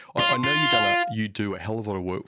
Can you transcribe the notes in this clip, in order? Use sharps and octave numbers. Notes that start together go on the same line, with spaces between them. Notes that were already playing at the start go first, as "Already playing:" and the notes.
F4 C6
F4
F5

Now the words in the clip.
I, I know you done a you do a hell of a lot of work